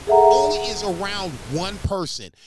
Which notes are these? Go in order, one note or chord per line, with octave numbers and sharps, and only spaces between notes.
G#4 A4 E5 F#5 A#5